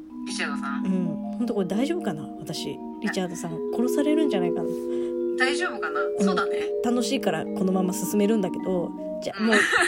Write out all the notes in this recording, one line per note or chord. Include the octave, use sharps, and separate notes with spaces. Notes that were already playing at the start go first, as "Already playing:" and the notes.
Already playing: D#4
B3
G#3
B3
G#3
G#3
D5
F5
A#4
D#4
D#4
F5
A#3
F#4
A#3
A#3
D#4
A#3
B3
G#4
F4
B3
F4
B3
B4
B4
F4
F4
F4
B4
D5
G#4
D5
F5
G#4
D5
A#4
G#3
D#4
A#4
G#3
D#4
A#3
D4
F#4
A#3
F#3
F#3
D#5